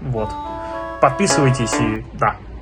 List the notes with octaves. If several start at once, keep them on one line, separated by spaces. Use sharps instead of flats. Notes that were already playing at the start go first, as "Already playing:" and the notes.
D4
E4
C#5
E4
C#3 C#5
E4
D3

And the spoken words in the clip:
Вот. Подписывайтесь и, да,